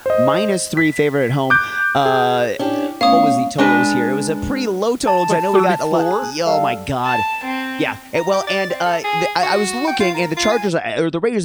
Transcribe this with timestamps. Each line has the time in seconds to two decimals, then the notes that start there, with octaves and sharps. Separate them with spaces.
0.06 C5 D#5
0.77 B6
1.50 D6 F#6 G6 D7
2.05 G#4
2.59 C#4 D4 E4 G4
3.01 A3 B3 C#4 C#5 F5 D#6
3.58 G#3 D4 B4
5.07 A5
5.98 G#4 F#6
6.46 G3 A4 F5
7.05 A5
7.44 C4
8.14 A#5
8.33 G4
8.47 D5
8.70 C4
8.86 A4
9.04 G#4
9.43 F#4
9.87 G5
10.00 F4
10.14 A#4
10.37 F4
10.52 G#5